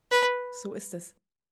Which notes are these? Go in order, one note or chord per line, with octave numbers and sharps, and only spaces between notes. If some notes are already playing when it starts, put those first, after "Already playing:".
B4